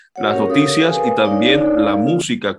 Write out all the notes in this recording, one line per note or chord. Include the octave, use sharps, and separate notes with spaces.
F#4 C#5 F#5
C#4 G4 A#4
G4 A4 C#5 F5 D#6
A#4 B4 F5 G#5
D4 D#4 A#4 C#5 D5 F5
F4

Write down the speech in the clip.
las noticias y también la música.